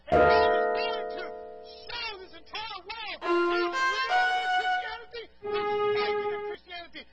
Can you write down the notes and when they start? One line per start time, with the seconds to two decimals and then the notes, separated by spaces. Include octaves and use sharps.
0.12 A4 B4 D#5 F5
3.22 F4
3.74 C5
4.09 F#5
5.46 G#4